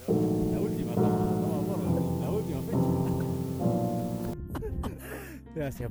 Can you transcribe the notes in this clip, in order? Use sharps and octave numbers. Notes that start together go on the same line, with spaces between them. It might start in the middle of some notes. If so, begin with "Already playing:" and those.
A#1 G#2 D#3 F#3 A3
A#1 G#2 D#3 F#3 A3
F#1 F2 C3 E3
F#1 F2 C3 E3
B1 A#2 F3